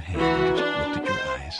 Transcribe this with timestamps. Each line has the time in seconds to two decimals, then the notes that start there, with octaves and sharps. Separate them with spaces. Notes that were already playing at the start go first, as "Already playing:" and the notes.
0.16 E3 F#4
0.56 D4
1.05 C5